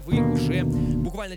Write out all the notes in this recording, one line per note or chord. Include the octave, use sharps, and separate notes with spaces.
D#2 B2 D3 A#3